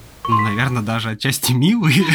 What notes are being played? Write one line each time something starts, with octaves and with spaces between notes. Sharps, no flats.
C#6
C6
B6
C#6